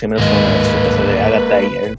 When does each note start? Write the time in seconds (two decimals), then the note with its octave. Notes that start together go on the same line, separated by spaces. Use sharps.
0.18 D1 G#2 D#3 G#3 A#3 B4 D#5